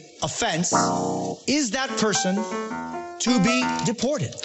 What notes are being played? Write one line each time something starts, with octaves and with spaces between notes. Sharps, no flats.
B1 F#2 D#3 A#3
A3
G5
F#3
A3
E2
F4
C4
E5
E2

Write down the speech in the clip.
offense, is that person to be deported?